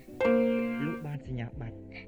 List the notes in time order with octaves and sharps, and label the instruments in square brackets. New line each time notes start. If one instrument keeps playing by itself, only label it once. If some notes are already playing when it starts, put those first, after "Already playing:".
[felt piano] A#3 C5